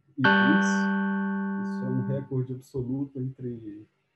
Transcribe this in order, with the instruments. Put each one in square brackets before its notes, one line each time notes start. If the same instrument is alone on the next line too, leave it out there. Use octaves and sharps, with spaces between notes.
[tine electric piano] G3 A5 C#6 F#6 G6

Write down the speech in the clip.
e vence. Isso é um recorde absoluto entre